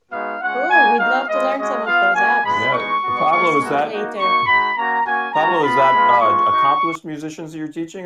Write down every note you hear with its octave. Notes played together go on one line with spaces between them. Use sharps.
G#3 B3 D#4 F#4 F5
G#3 C#4 F4 F#5
A#3 D#4 F#4 G#5
B3 D#4 F#4 F5
G#3 B3 F4 D#5
G#3 C#4 F#4 D#5
B3 F4 F5
A#3 C#4 F#4 G#5
G#3 B3 F4 B5
G#3 B3 D#4 C#6
B3 F#4
A#3 F4 C#6
G#3 B3 F#4
A#3 D#4 F#4
A#3 D#4 F#4 C#6
G#3 D#4 F#4 B5
A#3 C#4 F#4 A#5
A#3 C#4 F#4 G#5
G#3 C#4 F#4 A#5
B3 F4 B5
G#3 B3 F4
G#3 B3 F4 C#6
G#3 D#4 F#4